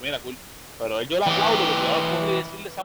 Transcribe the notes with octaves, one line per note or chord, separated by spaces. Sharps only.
E3 G4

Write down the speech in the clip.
mira, cool. Pero él yo le aplaudo que tú ya lo coges y decirle a esa